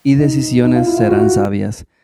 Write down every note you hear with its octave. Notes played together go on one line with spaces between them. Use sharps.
D#4
D#4
F4
E4
F4
F#4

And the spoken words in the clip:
y decisiones serán sabias